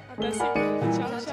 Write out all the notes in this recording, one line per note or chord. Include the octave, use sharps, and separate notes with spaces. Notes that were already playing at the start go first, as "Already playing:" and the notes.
G#3 A3 G7
A#4 D5 F#5 G#5 B5
D#3 G#3 D#4 D5 C#7 D#7
A#2 E3 G3
A#3